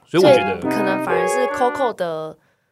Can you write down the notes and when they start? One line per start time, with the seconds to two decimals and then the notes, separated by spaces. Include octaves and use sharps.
0.23 G3 F#4 F5 G#5
0.63 C3 B3 D#4
1.08 F#4 G#4 A#4 B4 C#5
1.50 D4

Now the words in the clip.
所以我觉得可能反而是 Coco 的，